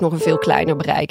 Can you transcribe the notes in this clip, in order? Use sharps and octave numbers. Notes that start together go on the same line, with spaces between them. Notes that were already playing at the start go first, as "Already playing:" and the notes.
A4
C#5
C5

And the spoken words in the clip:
nog een veel kleiner bereik